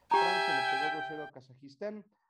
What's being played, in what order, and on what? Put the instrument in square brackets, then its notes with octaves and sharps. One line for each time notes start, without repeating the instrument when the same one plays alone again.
[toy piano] G4 A#5 [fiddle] E5 G#5 [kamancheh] G5